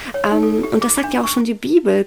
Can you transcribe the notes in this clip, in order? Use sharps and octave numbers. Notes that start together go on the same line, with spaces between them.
C#5
D#4
A4
G4
D6
D4
C#6